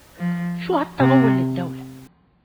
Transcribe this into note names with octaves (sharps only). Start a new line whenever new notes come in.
F3
C3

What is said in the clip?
شو هالتغول للدولة؟